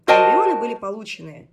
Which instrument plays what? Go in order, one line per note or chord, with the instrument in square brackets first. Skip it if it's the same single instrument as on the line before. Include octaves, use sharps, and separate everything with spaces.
[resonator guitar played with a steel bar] F#4 A#4 C5 D#5 G5 A5